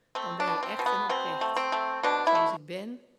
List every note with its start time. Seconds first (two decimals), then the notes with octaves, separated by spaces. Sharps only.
0.15 A3 C4
0.40 D4
0.47 B2
0.63 C4
0.79 B2
0.86 B3
1.09 B2 C4
1.41 A3
1.56 C4
1.72 A3
2.03 B2 D4
2.27 E4
2.35 A3